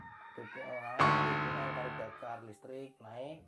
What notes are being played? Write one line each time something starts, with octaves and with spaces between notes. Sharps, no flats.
G#1 D2 C#6